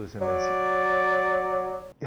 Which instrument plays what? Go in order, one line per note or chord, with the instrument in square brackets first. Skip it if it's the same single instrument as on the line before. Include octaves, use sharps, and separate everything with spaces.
[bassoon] F#3 [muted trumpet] D5